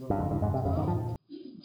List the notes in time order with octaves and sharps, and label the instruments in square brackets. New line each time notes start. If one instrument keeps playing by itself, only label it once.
[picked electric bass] G2
F2
[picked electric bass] G2 [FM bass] C#3
[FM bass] F2 [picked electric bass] G#2
[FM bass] G2 [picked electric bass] C3
[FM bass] F2 [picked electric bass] C#3
[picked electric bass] D#3
[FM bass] G2
[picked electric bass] F3
[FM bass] G#2
A#2